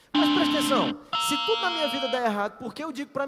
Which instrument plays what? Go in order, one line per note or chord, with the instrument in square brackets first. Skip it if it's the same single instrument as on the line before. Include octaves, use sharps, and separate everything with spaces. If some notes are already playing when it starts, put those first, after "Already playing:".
[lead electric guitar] A3 C4 [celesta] D4
[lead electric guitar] F5 A#5 [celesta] E6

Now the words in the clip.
Mas preste atenção: se tudo na minha vida der errado, por que eu digo para